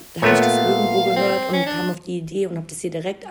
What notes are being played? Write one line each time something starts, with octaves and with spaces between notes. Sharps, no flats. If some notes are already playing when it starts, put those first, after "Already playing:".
A#2 A3 B3 C#5
F5
C4
C#4
D4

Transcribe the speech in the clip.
habe ich das irgendwo gehört und kam auf die Idee und habe das hier direkt